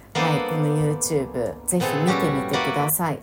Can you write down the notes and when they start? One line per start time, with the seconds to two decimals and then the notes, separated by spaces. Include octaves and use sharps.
0.15 A#3 B3 D4 A4 C5 D#5
1.80 A#2 B3 C4 G#4 A4
2.07 G3 C#4 F#4 G4
2.53 A#3 E4 F#4 B4 D5 F#5